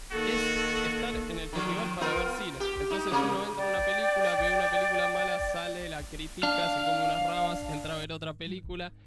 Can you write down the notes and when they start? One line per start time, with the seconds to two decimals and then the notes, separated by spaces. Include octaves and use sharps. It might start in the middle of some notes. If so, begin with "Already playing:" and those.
0.11 D#3 A#3 F#4 A4
1.53 D#3 F3
2.01 B3 F4 A#4
2.60 G4
2.90 D#4
3.11 C3 A#3
3.57 D5 G5
6.43 D4 F5